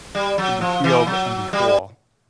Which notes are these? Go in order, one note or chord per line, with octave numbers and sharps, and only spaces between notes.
G3
F#3
F3
E3
F#3
G3